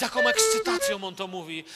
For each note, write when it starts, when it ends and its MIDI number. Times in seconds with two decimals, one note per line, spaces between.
0.17 0.35 74
0.36 0.61 69
0.65 0.77 65
0.80 0.91 73